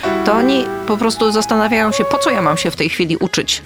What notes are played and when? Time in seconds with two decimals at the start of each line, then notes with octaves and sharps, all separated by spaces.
0.03 G3 E4 F#4
0.35 G4
1.17 G#5
1.90 C#5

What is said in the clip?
to oni po prostu zastanawiają się, po co ja mam się w tej chwili uczyć,